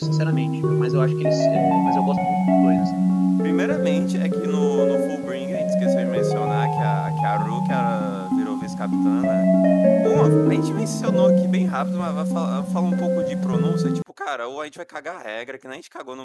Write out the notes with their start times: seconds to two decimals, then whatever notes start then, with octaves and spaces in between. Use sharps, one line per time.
0.02 D#3 E4
0.32 C4
0.63 D#3 F#4
0.94 D#3
1.25 C#4 D#5
1.40 E5
1.55 F#3 F#5
1.71 A5
1.86 F#3 G#5
2.17 F#3 F#5
2.48 C#4 E5
2.78 F#3
3.10 C#4
3.40 C#4 A4
3.71 F#3 C5
4.01 F#3
4.32 F#3 A4
4.47 G#4
4.62 C#4 A4
4.78 C#5
4.94 C4 C#5
5.23 F#3
5.54 F#3 D#5
5.70 D#5
5.86 C4 C#5
6.01 C5
6.16 D#3 G#4
6.31 F#5
6.46 D#3 G#5
6.62 A5
6.77 D#3 A5
7.08 D#3
7.19 G#5
7.39 F#3 A5
7.69 C4 G#5
8.01 C4
8.31 C4
8.62 F#3
8.92 C#4
9.23 F#3 E5
9.44 E5
9.54 C#4
9.64 D#5
9.84 A3 C#5
10.05 A4
10.15 D#3
10.25 D#4
10.46 C4 E4
10.77 A3
11.07 F#3 C5
11.38 F#3
11.69 F#3
11.99 F#3
12.31 C4
12.60 F#3
12.92 C4 C5
13.22 F#3
13.52 E3 A4
13.84 C4